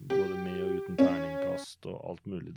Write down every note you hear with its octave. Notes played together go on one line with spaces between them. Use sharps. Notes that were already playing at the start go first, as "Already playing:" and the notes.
G4
C#4